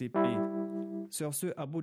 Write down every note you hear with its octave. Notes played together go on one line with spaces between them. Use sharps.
G3 E4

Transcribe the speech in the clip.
épée. Sur ce, Abu